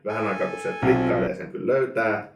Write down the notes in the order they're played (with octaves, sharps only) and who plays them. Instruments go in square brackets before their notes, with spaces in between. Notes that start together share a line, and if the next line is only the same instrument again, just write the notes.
[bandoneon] A4 G#5
[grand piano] B1 [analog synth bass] C3 [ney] F4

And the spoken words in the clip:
Vähän aikaa kun sieltä klikkailee, sen kyllä löytää.